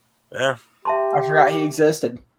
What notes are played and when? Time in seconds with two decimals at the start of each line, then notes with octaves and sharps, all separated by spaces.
0.85 G4 E5 A5 C6